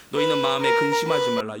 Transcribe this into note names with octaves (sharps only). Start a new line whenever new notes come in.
B4
A#4
B4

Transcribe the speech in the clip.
너희는 마음에 근심하지 말라.